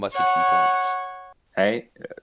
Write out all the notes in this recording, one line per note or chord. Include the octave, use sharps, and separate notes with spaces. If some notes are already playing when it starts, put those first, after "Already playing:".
C#5 F#5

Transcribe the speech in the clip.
by 60 points. hey,